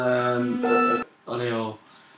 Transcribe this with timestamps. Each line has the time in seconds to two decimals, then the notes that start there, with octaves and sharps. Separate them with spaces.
0.19 B3 E6
0.63 A#4 F#5 A5 E6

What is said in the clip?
ehm eh, eh, allee, ja.